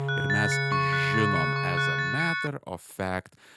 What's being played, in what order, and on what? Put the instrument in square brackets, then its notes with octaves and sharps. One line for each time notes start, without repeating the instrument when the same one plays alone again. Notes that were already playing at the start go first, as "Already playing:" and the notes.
Already playing: [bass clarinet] C#3
[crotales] F#6
A6
C#7
C#6
F#6
A6
C#7
C#6
F#6
A6
C#7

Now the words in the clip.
ir mes žinom, as a matter of fact,